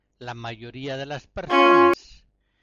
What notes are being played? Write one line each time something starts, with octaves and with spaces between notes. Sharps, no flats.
C#4 F4